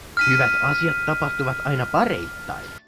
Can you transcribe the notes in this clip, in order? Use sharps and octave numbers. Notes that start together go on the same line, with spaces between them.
F6 B6 D#7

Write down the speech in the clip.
hyvät asiat tapahtuvat aina pareittain.